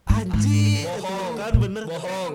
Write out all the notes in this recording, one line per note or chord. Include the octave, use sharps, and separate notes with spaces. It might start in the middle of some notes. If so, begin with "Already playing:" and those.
G#2
G#2
A#2